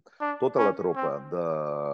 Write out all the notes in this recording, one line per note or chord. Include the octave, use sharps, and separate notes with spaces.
D4
C#4
C4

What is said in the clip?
tota la tropa de,